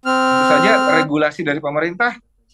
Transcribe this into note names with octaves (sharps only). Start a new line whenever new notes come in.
C4 F6